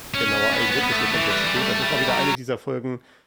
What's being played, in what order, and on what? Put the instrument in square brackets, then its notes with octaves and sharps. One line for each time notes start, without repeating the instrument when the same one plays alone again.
[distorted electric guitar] C#4
B3
B3
B3
A3
E3
G3
A3
G3
F#3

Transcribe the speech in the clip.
genauer algorithmische Komplexität. Das ist mal wieder eine dieser Folgen,